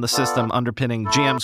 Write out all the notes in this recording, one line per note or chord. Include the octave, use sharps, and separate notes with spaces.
B3 F4 A4 D5
A3 E4 A4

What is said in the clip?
the system underpinning GM's